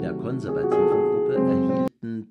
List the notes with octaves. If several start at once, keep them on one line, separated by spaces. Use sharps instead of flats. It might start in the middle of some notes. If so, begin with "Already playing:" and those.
Already playing: C3 D#3 F#3 A3 F#4
G#4
F#4
G#4
A4
G#4
F#2 C#3 G#3 C4
C4